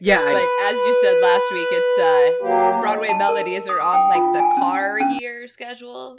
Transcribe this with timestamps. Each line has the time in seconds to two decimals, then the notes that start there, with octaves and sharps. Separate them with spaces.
0.08 B4
2.41 F#3 A#3 G4
2.86 D#5
3.09 A5
3.28 A#4
3.69 D#6
3.93 G5
4.15 F4
4.40 G#5
4.57 C#4
5.00 C#4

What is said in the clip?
Yeah, I know. but as you said last week, it's uh Broadway melodies are on like the car year schedule.